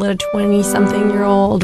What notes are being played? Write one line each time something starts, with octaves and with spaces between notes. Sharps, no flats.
D5
G3 B3